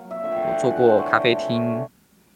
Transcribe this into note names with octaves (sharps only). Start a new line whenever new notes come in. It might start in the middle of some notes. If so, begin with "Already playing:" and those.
Already playing: F#3 A#3
E5
D3 F3 A3
G5
G5
F#5
D3 F3 A3 G#5
F#5
G5
C5
E3 A3 D4 C#5
E3 A3 D4
D3